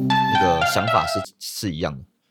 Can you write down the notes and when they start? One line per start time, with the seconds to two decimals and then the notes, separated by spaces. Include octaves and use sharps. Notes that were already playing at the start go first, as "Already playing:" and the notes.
Already playing: C3 G3
0.10 A5
0.35 G5
0.61 F5
0.88 E5